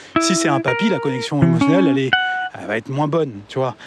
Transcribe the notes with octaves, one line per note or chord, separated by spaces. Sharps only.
E4
A#4
E3
C#4
F#5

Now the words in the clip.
Si c'est un papy, la connexion émotionnelle, elle, est, elle va être moins bonne, tu vois.